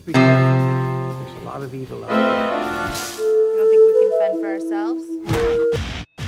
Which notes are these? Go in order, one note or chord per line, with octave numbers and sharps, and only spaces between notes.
C3 F3
A3 C4 F4 B4 D#5 E5
D4 F4 F#4
A4
B4
E5
E4
A#4